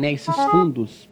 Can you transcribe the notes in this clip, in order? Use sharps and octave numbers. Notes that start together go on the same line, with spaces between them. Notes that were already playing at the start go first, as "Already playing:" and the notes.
E4
C#4
G#4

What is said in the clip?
né, esses fundos